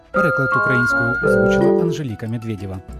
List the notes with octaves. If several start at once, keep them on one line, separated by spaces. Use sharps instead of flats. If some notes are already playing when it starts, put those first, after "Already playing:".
C5 D#6 F6
G#3 C6 C#6
A#2 C#4
G3 A4 B4 C5
F4 G4 A4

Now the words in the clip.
Переклад українською озвучила Анжеліка Медведєва.